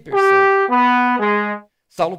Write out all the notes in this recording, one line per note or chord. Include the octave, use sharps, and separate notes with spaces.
G4
B3
G#3